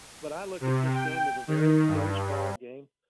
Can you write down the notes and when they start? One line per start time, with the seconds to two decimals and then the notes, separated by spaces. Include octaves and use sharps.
0.61 C3
0.94 G5
1.48 D#3
1.88 G2